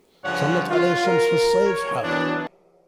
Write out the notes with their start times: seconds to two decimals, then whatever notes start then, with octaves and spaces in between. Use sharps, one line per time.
0.24 G2 C#3 F3 C#4 C#5 F#5
0.70 F4
1.05 A#4
1.66 C#5
2.04 E3 F#3 B3 D4